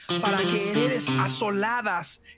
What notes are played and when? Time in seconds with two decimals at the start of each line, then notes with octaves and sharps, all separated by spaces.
0.10 F3
0.26 G3
0.39 G3
0.43 F3
0.75 D3
1.08 C3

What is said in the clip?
para que heredes asoladas